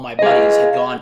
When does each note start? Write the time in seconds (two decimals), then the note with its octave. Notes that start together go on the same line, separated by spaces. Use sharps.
0.19 D#5
0.22 G#4
0.26 F5